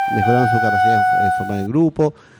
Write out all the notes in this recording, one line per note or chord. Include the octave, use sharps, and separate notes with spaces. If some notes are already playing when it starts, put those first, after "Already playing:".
Already playing: G5
F#5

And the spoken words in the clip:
Mejoraron su capacidad de eh, formar en grupo,